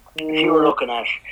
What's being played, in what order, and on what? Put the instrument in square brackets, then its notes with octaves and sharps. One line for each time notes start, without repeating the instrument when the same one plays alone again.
[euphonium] D#3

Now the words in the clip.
if you were looking at